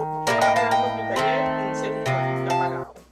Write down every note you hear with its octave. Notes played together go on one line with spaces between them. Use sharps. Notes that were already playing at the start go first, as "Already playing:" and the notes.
Already playing: D#3
A2 F3 A#3 A#4 D5
D#5 G5
F5 A5
D#5 G5
D#3 A3 C4
C3 F3 A#3
F5 A5